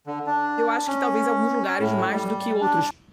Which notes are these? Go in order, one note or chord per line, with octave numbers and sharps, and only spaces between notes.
D3
D4
C#4
C#4
A2
G3
D4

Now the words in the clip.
Eu acho que talvez em alguns lugares mais do que outros.